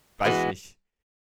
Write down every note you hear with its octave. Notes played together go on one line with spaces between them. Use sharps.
E3 G#3 B3 F#4